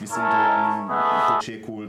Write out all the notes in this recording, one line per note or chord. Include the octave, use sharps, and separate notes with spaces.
C#4 E4 A#4 C#5 A5
A3 B3 G#4 B4 D#5 E5